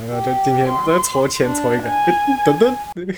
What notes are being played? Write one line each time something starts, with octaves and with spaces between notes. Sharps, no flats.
G4
C6
D4
G#5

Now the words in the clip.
然后就今天都抽签抽一个，噔噔，